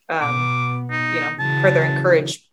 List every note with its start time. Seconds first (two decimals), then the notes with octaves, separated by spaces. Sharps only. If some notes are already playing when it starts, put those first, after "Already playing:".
0.21 B2 B3 D6
0.91 D#4
1.39 C#3 E3 F#3 A5